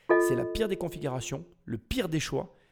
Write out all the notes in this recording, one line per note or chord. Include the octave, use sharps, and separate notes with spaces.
F4 A4 D#5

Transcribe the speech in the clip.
c'est la pire des configurations, le pire des choix